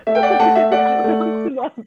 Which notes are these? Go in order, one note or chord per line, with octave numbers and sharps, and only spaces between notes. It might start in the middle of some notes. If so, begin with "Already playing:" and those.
A3 E5
G5
D5 F#5
G5
A3 F#5 A5
E5
A3 D5 F#5
A3